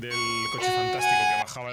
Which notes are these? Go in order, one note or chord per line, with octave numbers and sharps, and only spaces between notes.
C#6
F#4
F#5 G#5